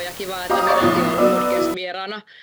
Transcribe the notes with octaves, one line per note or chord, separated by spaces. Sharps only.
G4 D#5 F5 A#5 D6 D#6
C#5 C#6 A6
B1 A2 F3
F#3 B3 D5 D6 E6
E4